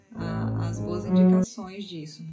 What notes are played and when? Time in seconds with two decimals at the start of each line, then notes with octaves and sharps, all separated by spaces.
0.17 A1
0.74 G#2
1.07 F#3